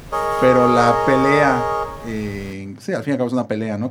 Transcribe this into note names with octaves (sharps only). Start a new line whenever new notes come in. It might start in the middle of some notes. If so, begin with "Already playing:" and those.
G#4 A#4 C#5 D#5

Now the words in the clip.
pero la pelea, eh, sí, al fin y al cabo es una pelea, ¿no?